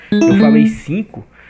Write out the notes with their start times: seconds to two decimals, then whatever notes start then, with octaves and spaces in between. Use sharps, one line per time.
0.12 G#3
0.21 E4
0.31 G3
0.40 A3